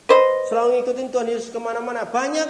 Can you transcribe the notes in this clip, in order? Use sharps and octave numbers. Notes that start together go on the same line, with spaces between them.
B4 C5 D#5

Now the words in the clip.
Selalu ngikutin Tuhan Yesus ke mana-mana. Banyak